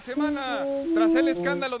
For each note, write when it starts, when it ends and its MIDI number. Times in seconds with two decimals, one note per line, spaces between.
0.16 0.36 62
0.48 0.80 61
0.85 1.31 64
1.34 1.57 53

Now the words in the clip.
semana, Tras el escándalo